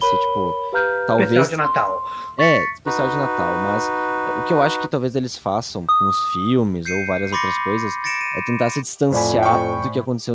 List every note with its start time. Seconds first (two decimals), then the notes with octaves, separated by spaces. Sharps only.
0.01 A#4 C#5 B5 G7
0.72 G4 B4 F5 A#5 F6 G6
1.63 C6
2.39 C#6 A6 B6 C#7
2.86 D#4 F#4 B4
5.89 D#6
6.85 G6 C7 C#7 D#7
7.32 B5 C6 D6 A6 A#6 C#7
8.04 A6 A#6 C#7 D7 E7
8.21 D#7
9.12 F2 A2 C5 D5 G#5 B5
9.43 G5 C#6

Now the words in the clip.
ser tipo Talvez... Especial de Natal. É, especial de Natal, mas o que eu acho que talvez eles façam com os filmes ou várias outras coisas é tentar se distanciar do que aconteceu